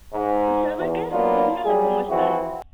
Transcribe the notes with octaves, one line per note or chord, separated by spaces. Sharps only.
G#2
E2
F#3 A#3 B3 D4 F4
F#3 G3 G#4
E3 F3 C4 E4 F#4